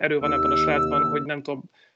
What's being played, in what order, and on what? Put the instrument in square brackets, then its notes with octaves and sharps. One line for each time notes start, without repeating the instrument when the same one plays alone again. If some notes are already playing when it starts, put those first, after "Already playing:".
[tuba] D#2 [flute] E6